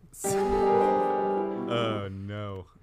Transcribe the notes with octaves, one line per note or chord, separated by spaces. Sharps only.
G3 G4
G#4
B3
G4 A4
G3 G#4 A#4
B4
D4 A#4 C5
G3
G3
E4
B2
G#3